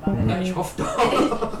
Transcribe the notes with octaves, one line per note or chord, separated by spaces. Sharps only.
G3
A#2
F#2
A2
F#3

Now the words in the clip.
war. Ja, er- ich hoffe doch.